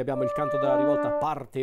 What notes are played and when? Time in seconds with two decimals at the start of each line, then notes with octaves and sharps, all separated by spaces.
0.14 D5
0.64 D4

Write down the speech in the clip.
abbiamo Il canto della rivolta parte